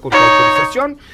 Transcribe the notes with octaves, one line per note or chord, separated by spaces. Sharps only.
D#4 C#5